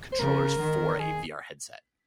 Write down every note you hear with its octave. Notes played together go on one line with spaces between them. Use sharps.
C5
C#3 A#4
D#3
G#4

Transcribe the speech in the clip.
controllers for a VR headset.